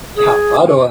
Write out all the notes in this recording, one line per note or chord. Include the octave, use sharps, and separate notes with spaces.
G#4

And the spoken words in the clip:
Ah, parou,